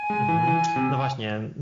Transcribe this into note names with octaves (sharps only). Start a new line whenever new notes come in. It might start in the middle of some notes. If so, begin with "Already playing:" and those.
Already playing: G#5
G#3
E3
E3
C3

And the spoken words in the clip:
Mhm. No właśnie,